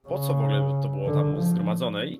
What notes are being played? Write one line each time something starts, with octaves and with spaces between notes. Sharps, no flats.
C#3
D3
F3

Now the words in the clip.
Po co w ogóle to było tam zgromadzone? I